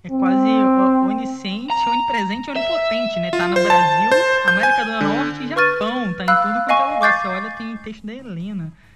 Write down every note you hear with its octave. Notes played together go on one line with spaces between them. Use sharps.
C4
A#5
E5
F4
C5
A5
C5
G6
G#5
D3
B4 C#6 F6 A6 D#7
F5 B5 E6 F#6
D#5 F5 G#5 C#6
C#6 D6 G6 A6 C7